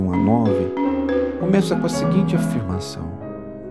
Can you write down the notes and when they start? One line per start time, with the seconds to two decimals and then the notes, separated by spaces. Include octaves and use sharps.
0.13 C#4
0.46 F#4 B4
0.77 C#4
1.09 F#4 B4
1.40 E3
1.72 G#3 B3
2.04 E3
2.36 G#3 B3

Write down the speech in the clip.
1 a 9, começa com a seguinte afirmação: